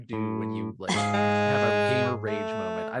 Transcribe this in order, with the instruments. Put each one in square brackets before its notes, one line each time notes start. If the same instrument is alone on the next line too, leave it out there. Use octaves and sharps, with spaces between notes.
[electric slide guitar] A2
G#2 G#4 F5
[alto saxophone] G#3
A3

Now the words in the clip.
do when you like have a gamer rage moment? I